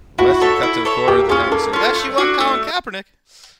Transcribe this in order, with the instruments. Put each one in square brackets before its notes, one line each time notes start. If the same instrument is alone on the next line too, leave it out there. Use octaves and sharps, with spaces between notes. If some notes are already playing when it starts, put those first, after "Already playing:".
[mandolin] E4 [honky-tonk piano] F#4
[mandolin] A4 C#5 E5
E4
A4 C#5 E5
[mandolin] A#3 [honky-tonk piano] G4
[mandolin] C#4 F4 [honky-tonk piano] G#4
[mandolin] A#3 [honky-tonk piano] A4
[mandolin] C#4 F4
A3
D4 F#4
A3